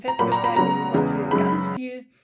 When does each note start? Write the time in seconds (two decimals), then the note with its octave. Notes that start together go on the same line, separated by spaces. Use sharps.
0.08 A#5
0.19 A#2 F#3 A#3 B5
0.32 A#5
0.44 B5
0.56 C#3 F#3 B3 A#5
0.94 E2 C#3 G#3 B3
1.31 F#2 C#3 G#3 B5